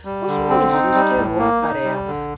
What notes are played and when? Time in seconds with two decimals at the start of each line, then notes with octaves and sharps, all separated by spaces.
0.05 G3
0.28 D3
0.50 C4
0.72 D#4
0.94 G3
1.17 A2
1.39 A#3
1.62 D#4
1.84 G3
2.06 D3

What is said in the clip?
όχι μόνο εσείς και εγώ παρέα,